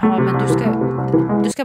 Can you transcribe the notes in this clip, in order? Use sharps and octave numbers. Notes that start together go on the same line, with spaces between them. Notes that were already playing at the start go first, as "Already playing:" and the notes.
A3
C3
C2
E3
A3
C3
C2
E3
G#3